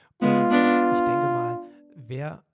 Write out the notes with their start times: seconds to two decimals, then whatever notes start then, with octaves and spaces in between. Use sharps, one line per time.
0.22 G#3 B3 F4
0.51 B3 D4